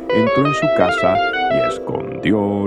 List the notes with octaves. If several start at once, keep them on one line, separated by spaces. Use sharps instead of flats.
B4
C#5
D#5
E5
D#5
F5
E5
F5
F#5
E5